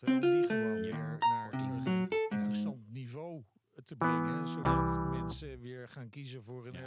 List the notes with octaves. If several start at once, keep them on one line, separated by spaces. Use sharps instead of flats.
C4
F4
A3
D#2
A#5
C3
F#3
A4
G#2
E3 B3
C2 E3 G3